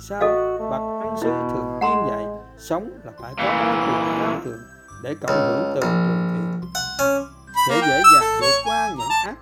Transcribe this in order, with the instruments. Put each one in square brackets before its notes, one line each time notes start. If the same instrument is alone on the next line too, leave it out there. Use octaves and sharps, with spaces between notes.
[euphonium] F#4 [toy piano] A4 D#5 F5
[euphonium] A3
[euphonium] B2 [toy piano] E4
[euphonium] G#3 [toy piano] F#5 A#5 C6
[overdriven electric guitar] A#2 E3
[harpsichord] C#2
A#1
F#5
C#4
[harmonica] B5
A#3
G5
E6
A4
C#5
G#5
A#5
A5